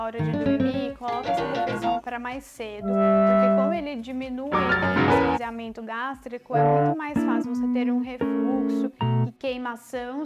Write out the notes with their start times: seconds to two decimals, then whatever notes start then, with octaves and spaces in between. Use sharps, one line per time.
0.19 D#3
0.33 D4
0.46 C#4
0.60 C4
0.74 C#4
1.08 G#4 G5
1.23 D#2 D3 E3 F#3 F5
1.37 F#2 D#3 D4 G4 B4
1.55 A3 B3 D4 F4 F#4
1.67 B2 D#3 F3 F#3 G#3
1.82 D2 E3 A3 F5 A#5
2.83 G3 E5
4.52 F1 F#3 D6
4.69 F6 A6
4.83 F#2
4.96 G#2 C#3 F#3
5.08 E2 C#4 A#4 B4 G#5
6.54 D3 F5
7.16 A#3 D4 E4
7.44 B3
8.21 A3 C#4 A#4
9.01 B2 A3 A#5